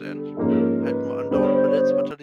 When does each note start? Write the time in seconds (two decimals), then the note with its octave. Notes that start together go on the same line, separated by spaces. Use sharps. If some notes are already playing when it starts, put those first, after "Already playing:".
Already playing: D3 G3 B3
0.13 A4
0.37 G#2 F3 A#3 C#4 A#4
0.48 A4
0.59 A#4
0.78 A#4
0.84 B4
1.31 D3 G3 B3 C5
1.43 C#5
1.54 C5
1.66 C#5
1.77 C5
1.89 C#5